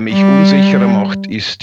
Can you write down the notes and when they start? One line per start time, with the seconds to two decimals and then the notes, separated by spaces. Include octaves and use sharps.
0.12 G3